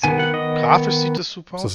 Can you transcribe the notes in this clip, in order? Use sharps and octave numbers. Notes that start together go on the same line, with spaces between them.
D#3 B3 G#5
F#5
D#5